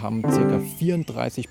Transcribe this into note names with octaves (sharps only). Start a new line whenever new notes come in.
D3 G3 C4 G4